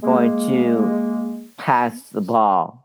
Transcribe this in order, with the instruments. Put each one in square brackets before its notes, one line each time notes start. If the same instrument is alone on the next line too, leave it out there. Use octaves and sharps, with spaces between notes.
[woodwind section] G#3 A#3